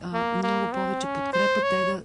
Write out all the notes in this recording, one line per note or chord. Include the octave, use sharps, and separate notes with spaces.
A#3
A#3
C4
C#4
C5
C#5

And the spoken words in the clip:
а, много повече подкрепа те да